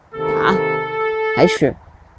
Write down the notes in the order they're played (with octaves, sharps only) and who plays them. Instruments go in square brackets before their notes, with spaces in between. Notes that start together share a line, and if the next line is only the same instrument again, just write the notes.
[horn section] C3 D#3 A#3 A4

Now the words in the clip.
啊，还吃，